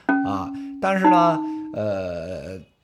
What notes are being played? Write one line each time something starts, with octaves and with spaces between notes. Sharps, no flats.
C#4
D#4